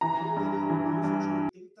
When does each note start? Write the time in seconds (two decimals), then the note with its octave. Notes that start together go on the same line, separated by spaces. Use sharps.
0.01 E3 A#5
0.36 G2
0.70 E3
1.04 G2